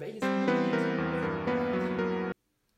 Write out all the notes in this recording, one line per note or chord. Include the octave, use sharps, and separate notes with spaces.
G3 C4 C5
E3 B3 B4
E3 A#4
E2
B4
G2 A#4
A#3 B3 B4
F#3
F#3 A#4